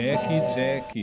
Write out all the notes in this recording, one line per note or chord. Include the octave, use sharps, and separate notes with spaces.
B3 D5 D#5 A5